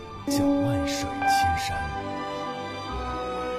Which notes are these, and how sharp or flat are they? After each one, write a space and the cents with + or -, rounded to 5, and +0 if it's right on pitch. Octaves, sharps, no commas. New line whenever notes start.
C#4 +30
G5 +10